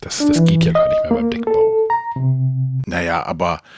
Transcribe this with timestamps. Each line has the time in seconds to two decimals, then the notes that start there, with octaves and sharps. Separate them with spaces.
0.20 D4
0.36 E3
0.75 D#5
1.11 A#3
1.47 A4
1.90 A#5
2.16 C3